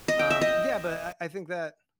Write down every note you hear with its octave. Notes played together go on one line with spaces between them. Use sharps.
D#5
G5
E5
D#5